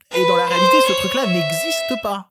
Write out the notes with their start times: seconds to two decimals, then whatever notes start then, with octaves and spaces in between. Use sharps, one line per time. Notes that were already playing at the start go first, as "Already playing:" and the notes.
0.11 B4
0.49 C5
0.85 C#5
1.23 E5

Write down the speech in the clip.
Et dans la réalité, ce truc-là n'existe pas.